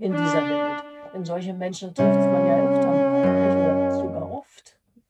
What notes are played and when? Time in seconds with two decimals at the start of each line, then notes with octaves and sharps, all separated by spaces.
0.13 D4
1.99 C3 G3 C#4
3.23 F#2 D#5